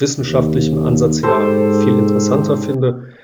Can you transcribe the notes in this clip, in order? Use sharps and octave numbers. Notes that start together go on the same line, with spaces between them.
D#2
G#2 G4 A4 C5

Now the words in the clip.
wissenschaftlichem Ansatz her viel interessanter finde.